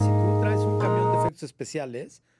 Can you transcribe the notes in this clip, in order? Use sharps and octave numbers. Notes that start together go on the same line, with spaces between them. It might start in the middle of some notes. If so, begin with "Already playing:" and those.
Already playing: G#2 A#3 D#4 G#4
A#2 G#3 D#4 A#4